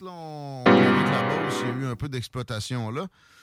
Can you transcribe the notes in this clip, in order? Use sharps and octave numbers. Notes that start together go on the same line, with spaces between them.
G#2 B2 G3 B3 C#4 F4